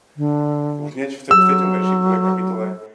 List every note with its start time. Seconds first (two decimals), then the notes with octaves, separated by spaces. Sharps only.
0.17 D3
1.31 F#3 E6